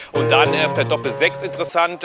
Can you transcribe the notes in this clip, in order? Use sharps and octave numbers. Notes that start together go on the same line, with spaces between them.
A#2 D#3
C#3 F3
A#2
C#3